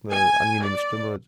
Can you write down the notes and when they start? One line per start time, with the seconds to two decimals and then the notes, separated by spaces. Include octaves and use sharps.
0.12 G#5
0.64 D5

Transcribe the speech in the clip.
eine angenehme Stimme,